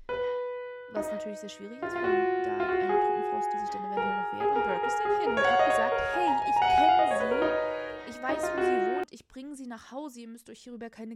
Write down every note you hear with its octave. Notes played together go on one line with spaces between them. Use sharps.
B4
D#4
F4
F4
F#4
F4
F#4
G#4
A#4
G#4
A#4
A#4
A#4
G#4
A#4
C#5
F#5
F5
D#5
C#5
A#4
G#5
A#5
G#5
A#5
F#5
G#5
F#5
F5
D#5
C#5
B4
A#4
D#4
D#4
F4
F#4